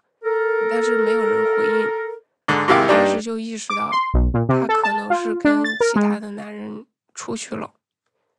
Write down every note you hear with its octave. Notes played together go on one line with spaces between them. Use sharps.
A4 A#4
G#2 D3
G#2 C3 D#3 E4 F5 D6
G2 G3 D4 D#4
D6
C6
B1
A#2
C3
A4
A5
F4
D4
A6
A#4
G#3